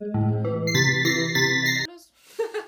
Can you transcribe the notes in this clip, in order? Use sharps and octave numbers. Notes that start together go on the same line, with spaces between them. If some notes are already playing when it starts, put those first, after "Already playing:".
Already playing: G#3
A2
E3
C7
C3 A6 B6
E3 A#6 C7
C3 A6 B6
A#6 C7